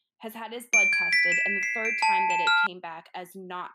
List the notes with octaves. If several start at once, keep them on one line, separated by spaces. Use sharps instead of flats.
D7
G#6
B6
E7
C7
D7
A5
E7
F6